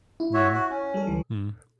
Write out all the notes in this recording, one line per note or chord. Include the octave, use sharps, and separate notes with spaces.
E4
F#4 C#5 E5
F#4
C#4
G3 A4
D2 E3